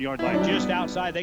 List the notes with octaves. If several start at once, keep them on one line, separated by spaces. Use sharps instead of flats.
E4
F#3
D4
G3
B3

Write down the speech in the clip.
yard line. Just outside. They